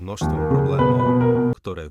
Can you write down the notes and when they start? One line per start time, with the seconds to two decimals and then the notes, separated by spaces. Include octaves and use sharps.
0.21 D#2
0.36 A#4
0.51 C#3
0.79 B2 B4
1.00 B4
1.06 B2
1.21 A#4
1.35 B2